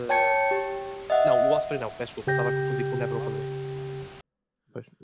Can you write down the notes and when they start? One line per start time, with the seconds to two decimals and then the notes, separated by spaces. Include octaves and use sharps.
0.09 C#5 G5 A5 G#6 C#7
0.51 G4
1.10 D#5 E5 F#5
2.27 C#3 G4 G5 G6 A#6